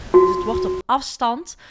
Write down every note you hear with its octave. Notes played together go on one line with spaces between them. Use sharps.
F#4